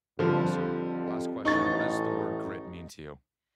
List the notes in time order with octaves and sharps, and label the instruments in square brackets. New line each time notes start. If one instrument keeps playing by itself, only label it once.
[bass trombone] F2 [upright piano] D3 F3 G3
[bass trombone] A1 [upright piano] D#4 C#6 A6